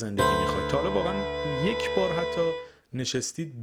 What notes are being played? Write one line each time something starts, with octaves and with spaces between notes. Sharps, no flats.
D2 B4 C5 B5